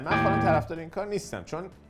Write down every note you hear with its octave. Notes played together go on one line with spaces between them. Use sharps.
D#2 A2 G5 D6 G#6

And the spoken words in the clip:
من خودم طرفدار این کار نیستم چون